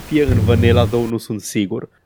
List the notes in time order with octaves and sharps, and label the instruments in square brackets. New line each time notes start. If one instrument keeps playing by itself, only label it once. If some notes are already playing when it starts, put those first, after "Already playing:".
[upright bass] F2 G#2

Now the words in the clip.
fie în vanilla, două nu sunt sigur.